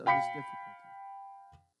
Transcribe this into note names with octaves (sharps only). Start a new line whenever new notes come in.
F5 G5 B5 B6 C#7